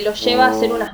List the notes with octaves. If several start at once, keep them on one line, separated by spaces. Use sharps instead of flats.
A2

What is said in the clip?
los lleva a ser unas